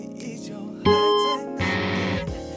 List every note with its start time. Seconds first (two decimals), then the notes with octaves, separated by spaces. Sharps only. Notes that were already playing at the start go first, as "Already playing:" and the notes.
0.86 G#4 C6
1.60 G2 F#3